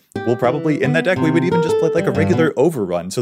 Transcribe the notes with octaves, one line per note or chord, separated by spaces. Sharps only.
G4
E3
B3
C3
A#4
A4
G3
G2
B2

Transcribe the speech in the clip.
we'll probably in that deck we would even just play like a regular overrun so